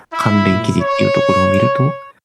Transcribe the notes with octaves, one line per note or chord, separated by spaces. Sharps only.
E4
C#5